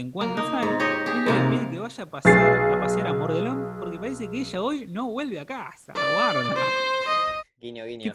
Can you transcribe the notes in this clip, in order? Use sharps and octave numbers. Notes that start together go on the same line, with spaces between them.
A#3
D#4
G#2
G4 C#5 D#5
G4 G#4
G#2 C3 A#3
B1 G#4 A6 C7
D5
C5
D#5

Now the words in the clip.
encuentra Fry. Lila le pide que vaya a, pasar, a pasear a Mordelón porque parece que ella hoy no vuelve a casa. Guarda. Guiño, Qué guiño.